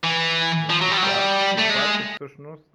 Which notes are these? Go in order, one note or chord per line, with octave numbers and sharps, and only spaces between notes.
E3
F3
F#3
G3
F#3
G3
A3
G#3